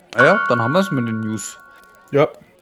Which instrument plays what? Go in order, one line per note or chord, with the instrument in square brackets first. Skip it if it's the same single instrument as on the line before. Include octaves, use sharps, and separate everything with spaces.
[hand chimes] C#6 F6 F#6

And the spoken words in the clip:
Ah ja, dann haben wir es mit den News. Ja.